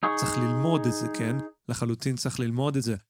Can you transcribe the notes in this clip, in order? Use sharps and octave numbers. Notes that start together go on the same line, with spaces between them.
D#4 G#4 C#6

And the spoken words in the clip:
צריך ללמוד את זה, כן? לחלוטין צריך ללמוד את זה.